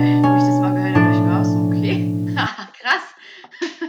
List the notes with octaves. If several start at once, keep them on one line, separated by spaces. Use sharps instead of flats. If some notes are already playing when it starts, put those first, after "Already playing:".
Already playing: B2 D4
C#4
A2 F3 D4